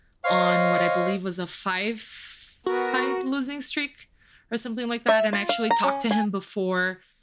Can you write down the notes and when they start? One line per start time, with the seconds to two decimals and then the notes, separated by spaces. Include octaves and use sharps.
0.25 C5 C#5 D#5 F5
2.66 B3 F#4 A#4
5.09 E5
5.33 F4
5.49 F5
5.71 A#5
5.84 C#4
6.11 G#5